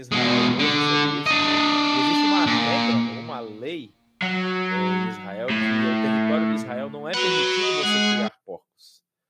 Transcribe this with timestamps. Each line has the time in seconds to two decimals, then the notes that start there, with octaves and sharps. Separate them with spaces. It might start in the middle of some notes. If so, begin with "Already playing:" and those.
0.12 B2 G#3
0.59 D3
1.26 D4 D#5
2.46 A#2
4.22 F#3
5.50 A2
7.14 F#4 B4 F#5 A#5
7.62 D#5
7.83 G#3 G#4 F#5